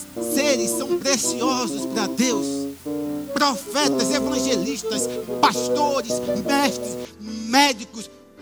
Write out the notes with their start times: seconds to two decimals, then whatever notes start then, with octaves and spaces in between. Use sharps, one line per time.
0.16 A#2 E4
0.30 D#4
0.43 E4
0.56 F4
0.69 E4
0.87 F4
1.06 F#4
1.23 B2 E4
1.41 D#4
1.59 E4
1.69 C#3
1.77 C3 E4
1.90 E4
1.98 F4
2.04 E4
2.18 E4
2.31 C#3
2.85 D3 A#4
3.27 C#5
3.39 D5
3.53 C#5
3.66 G#4
3.79 G4
3.84 C#3
3.92 C3 G4
4.06 G#4
4.20 A4
4.33 B4
4.47 A#4
4.65 A4
4.83 A4
4.92 C3
5.00 B2 A#4
5.15 A4
5.28 B2 G#4
5.42 G#4
5.54 B2 A#4
5.69 B4
5.82 C5
5.96 D5
6.09 B2 D#5
6.27 B2 D5
6.44 A#2 D#5
6.54 D5
6.63 B2 C#5
6.80 D5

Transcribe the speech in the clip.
seres são preciosos para Deus. profetas, evangelistas, pastores, mestres, médicos,